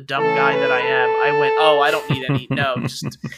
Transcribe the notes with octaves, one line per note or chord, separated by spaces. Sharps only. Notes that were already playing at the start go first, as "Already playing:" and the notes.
E3 A3 C#4 A4
B4
A4